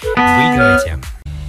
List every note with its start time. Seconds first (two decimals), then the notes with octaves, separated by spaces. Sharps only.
0.04 A4 B4
0.17 B3 A5 B6
0.58 C#5 F6